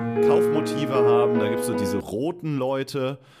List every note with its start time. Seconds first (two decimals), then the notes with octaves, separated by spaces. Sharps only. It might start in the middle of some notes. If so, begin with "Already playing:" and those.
Already playing: A#2
0.16 G#4
0.55 D#4
0.95 G#4
1.35 B3
1.73 B3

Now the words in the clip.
Kaufmotive haben. Da gibt's so diese roten Leute,